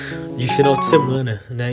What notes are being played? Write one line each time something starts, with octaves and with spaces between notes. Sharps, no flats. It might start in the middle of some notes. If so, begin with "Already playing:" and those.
Already playing: C#3
E3
C#3
F#3 G#5
F#3 G#5
C#6
A#2
B5